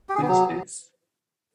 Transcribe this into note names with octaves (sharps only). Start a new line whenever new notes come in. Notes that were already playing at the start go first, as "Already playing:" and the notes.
G4
G#4
B3
F#3